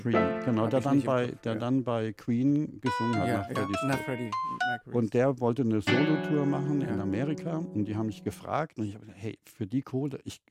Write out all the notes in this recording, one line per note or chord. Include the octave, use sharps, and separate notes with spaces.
F3 A3 E5
B4
F5
C#6
E5
D#4
C6
F#5
E3 F#3 D4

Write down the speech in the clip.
Free, genau, der dann, bei, Kopf, der ja. dann bei Queen gesungen hat ja, nach ja, Freddys nach Tod. Freddie Mercury. Und der wollte eine Solotour machen in Ja. Amerika und die haben mich gefragt und ich habe gesagt, hey, für die Kohle, ich